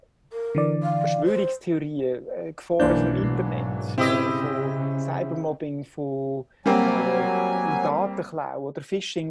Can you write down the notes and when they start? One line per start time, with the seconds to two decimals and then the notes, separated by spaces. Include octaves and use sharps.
0.32 A#4
0.55 D3 E3 D5
0.83 F5
1.25 C5
2.80 B1 F#2 E3 A#3 D4 C5 D5 G6
3.24 G#2 B2 F#3
3.98 C#3 C4 E4 G4 D#5
6.66 F#3 G3 A#3 C4 G#5